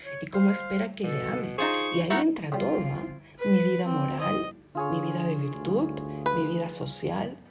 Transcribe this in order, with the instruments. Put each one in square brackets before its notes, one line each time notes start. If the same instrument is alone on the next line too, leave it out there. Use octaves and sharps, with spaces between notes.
[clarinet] C#5
[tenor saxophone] C5 [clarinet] F5
[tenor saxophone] B2 [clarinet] A4
[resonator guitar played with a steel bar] D#4 F4 C5 [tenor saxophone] G#4 [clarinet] C#6
[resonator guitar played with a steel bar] A2 B3 F#4 [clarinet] D#4 [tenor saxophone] E4
[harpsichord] C#3 G3 [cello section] C4 F4
[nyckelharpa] B4
C4
D#5
[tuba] D3 [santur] F4 G#4 C#5
[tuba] D2
[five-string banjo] B4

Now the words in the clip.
y cómo espera que le ame. Y ahí entra todo, ¿ah? mi vida moral, mi vida de virtud, mi vida social,